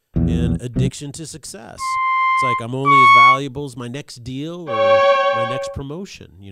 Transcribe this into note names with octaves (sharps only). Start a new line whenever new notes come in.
A#1 E2
A#1 C3 F#3
C6
C#6
C#5 G5